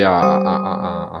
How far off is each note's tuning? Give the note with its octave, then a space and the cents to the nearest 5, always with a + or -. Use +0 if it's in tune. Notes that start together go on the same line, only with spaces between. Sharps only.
G3 -25 C5 +0 D#6 +0